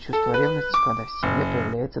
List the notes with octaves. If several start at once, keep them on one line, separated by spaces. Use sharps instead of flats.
A4
B4
D6
F#1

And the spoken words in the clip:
чувство ревности, когда в семье появляется